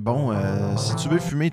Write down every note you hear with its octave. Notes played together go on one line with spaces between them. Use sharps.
A2 C3
A#2 D3
A#2
A2 C3
C3 E3
F3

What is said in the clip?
bon, si tu veux fumer